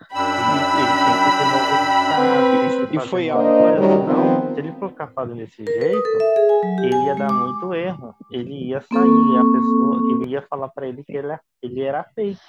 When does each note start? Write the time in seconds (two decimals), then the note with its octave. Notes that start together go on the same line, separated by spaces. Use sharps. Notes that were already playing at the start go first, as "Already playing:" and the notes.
0.15 F#2 D4 G5 B5 E6
2.14 C4 B4
3.34 A#3 D4 A#4 C5 D#5
3.77 F#2 A2 D#3 F#3 G3
4.07 D#3 F3 B3 C4
5.67 A#4
5.81 B4
5.93 D#6
6.05 A4
6.20 E5
6.36 G#4
6.49 G#5
6.63 F#3
6.78 G4
6.92 G#5
7.17 G#3
7.29 D6
8.91 A#3 C4 A4 C#6